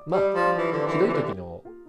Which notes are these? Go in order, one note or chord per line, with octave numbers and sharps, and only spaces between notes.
G3
F3
E3
D3
E3
C3
E3
D3